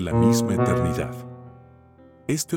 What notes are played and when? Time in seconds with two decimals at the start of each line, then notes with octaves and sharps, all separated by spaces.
0.11 A#2
0.58 B2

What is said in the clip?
la misma eternidad. Este